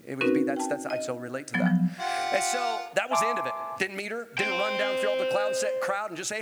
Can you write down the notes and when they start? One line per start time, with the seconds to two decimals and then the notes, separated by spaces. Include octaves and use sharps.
0.21 C4 C#4 D#4 F#4 A#4 B4
0.56 G5 A5
0.90 D#5
1.54 F3 F#3 B3
1.66 F3
2.00 F4 G4 F#5
3.11 E5 G#5 A5 C6 D6
4.38 C5 G5